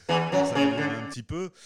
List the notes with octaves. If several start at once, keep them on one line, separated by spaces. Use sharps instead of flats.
E2 E3
F#2 F#3
C#3 C#4
D3